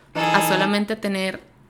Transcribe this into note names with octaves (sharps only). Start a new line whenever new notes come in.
E3 D#4 G#4 A4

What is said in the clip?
a solamente tener